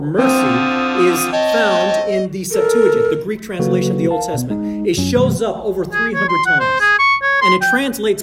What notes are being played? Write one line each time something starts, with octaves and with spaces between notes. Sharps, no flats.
D3 F3 C4 D#6
C#5 D#5 G5 A5
A4 A#4
C#3 F#3 A#3 F#4 A4 B4
A#4 F5 A5
B2 B3
G#3 D#4
F#2 F#3 C#4
G2 C3 E3 G3 A3
G#4
C#5
C6
F#5
C5
G#4
C#6
C#5
C6
G5